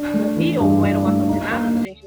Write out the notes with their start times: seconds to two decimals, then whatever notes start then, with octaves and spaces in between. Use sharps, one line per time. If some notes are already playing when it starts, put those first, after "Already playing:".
Already playing: D4
0.14 A3
0.37 E3
0.60 G2
0.82 D4
1.06 A3
1.29 D#4
1.51 A#3